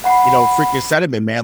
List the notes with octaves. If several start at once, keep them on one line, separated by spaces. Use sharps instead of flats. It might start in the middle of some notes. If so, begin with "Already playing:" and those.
F#5 B5 C7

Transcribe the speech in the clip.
you know, freaking sentiment, man.